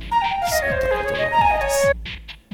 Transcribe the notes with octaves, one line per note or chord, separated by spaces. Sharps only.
A#5
G5
F5
D#5
C#5
C5
C5
G#4
C#5
D#5
A#5
G#5
D#5
C#5